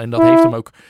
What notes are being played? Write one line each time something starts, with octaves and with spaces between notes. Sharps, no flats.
E4